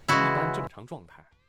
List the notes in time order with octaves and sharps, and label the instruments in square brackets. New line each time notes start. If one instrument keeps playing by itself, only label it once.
[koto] C#3 E3 G#3 E4 F#4